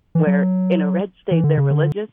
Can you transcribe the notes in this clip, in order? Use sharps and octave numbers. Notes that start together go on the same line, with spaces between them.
E3
F#3
E3
D3
C#3
D3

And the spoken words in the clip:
Where in a red state, they're religious.